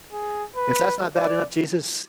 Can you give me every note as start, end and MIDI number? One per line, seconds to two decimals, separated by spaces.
0.13 0.44 68
0.56 0.95 71
1.16 1.44 74